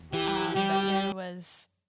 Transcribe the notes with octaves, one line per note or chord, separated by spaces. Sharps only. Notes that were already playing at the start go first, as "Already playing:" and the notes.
E3 G4
G3 G4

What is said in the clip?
Um, but there was